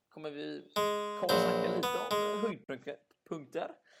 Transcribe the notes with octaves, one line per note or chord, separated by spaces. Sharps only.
G#3
A#1 F#3 C5
B3
G#3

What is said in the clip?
kommer vi kort snacka lite om höjdpunkter